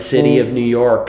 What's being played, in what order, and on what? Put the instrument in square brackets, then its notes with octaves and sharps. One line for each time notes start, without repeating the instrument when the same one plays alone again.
[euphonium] D3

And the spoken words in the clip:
city of New York.